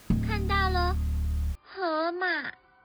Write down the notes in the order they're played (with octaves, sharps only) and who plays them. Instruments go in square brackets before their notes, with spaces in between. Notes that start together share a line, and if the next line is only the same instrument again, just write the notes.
[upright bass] D1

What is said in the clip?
看到了河马，